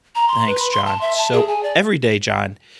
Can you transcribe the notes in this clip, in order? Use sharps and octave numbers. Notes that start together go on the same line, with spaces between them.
A#5
C6
B4
B5
C6
A5
E5
A5
G#4
G#5
D5